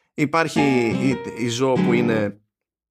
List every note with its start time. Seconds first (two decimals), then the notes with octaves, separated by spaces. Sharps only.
0.56 A#3 G4 D5 D#5 F5 G#5
0.91 C3 G3 C4
1.11 A#4
1.75 D3 F#3 G#3 D4 G4 B4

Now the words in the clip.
Υπάρχει η, η Ζω που είναι